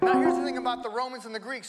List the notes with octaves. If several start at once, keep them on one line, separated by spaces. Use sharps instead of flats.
F#4
C4
F4